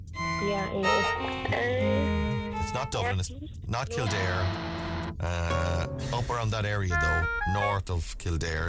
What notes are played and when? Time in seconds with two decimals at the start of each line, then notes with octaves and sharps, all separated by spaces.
0.15 E3 C6
0.83 A4 A#4 D#5 A#5 E6
1.16 C4 F#4
1.77 G#3 A#4
2.52 A4
4.07 E3 F3 A3 E4 F4
5.50 D2 C3 C#5
6.91 F4
7.22 A#4
7.41 G#5
7.61 C#5